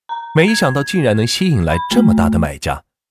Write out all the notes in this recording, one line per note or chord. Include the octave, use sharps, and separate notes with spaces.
A#5
G#6
B5
A3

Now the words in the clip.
没想到竟然能吸引来这么大的买家，